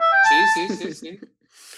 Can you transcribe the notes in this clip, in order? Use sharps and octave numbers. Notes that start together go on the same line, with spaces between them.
E5
G5
A5